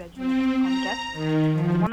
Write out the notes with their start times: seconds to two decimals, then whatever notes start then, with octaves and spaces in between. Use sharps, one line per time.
0.15 C4
0.60 A#5
1.12 D#3
1.52 F3